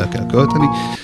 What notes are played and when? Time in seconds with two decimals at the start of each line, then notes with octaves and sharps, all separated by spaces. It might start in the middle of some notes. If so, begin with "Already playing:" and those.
Already playing: F3
0.14 A#2
0.37 A#2 C#6
0.48 A#5
0.60 F3 G#5 C#6